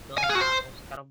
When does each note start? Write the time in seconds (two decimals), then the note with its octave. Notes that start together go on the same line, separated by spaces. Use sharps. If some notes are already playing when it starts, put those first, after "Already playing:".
0.18 G#5
0.24 F5
0.29 G#4
0.35 F#4
0.41 C5